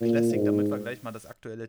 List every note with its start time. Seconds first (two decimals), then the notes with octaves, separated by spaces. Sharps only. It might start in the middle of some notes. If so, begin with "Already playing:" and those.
Already playing: A#2
0.33 G#2